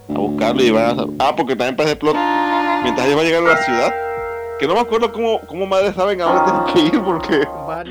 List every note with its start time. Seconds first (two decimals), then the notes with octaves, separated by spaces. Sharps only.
0.09 D2
2.11 D4 D#4 F4
3.45 A#4 E5 F5 G5
6.26 D#3 F3 C#4 A5